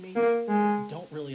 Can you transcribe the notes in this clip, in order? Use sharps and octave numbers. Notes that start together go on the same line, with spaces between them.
A#3
G#3